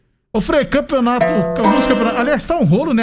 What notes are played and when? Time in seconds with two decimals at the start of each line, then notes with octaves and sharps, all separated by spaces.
1.21 F3 B4 E5
1.64 G3 C4 D4 D#4 C5 D#5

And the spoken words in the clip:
Ô Frei, campeonato, alguns campeonatos. Aliás, tá um rolo, né?